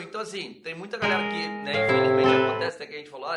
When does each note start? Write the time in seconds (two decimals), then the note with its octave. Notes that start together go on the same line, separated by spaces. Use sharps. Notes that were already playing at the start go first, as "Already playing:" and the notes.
1.02 G#3 A#4
1.73 A2 F5
1.89 C3 E4
2.24 C4 A4 B4